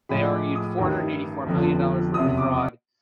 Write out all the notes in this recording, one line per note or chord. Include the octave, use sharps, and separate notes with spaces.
A2 F3 G#3 B5
D6
D#6
A1 G2 D#3
G1 F2 D3 F3
F#1 E2 C3 D#6
D6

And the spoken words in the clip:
They argued $484 million worth of fraud.